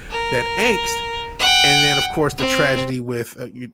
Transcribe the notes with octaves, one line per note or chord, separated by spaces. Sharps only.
A#4
F#5 G5
C4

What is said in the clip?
that angst, and then of course the tragedy with uh,